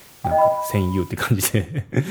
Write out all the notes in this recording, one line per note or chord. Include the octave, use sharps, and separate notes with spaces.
G5
D#5
B5